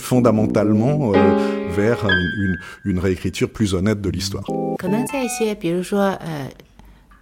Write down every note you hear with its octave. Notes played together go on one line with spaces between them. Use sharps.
D1
B1
A2
G1
G#3 C#4 G4
G6 G#6
G2
E3 G#3 C4 G4
D3 G#3 A5
A5 C6 E6
F#5 D#6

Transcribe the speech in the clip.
fondamentalement vers une une une réécriture plus honnête de l'histoire.